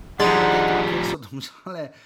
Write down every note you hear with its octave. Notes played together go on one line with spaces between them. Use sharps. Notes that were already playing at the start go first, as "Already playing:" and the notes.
F3 G3 G#3 D4 D#4 F#5